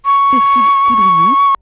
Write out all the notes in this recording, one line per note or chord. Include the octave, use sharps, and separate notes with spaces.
C#6